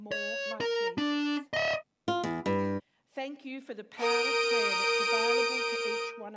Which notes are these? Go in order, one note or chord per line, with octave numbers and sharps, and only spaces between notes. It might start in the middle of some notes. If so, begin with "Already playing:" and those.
C#5
A#4
D4
D#5 E5
F4
E2
G2
A#4 D#6 G6 D7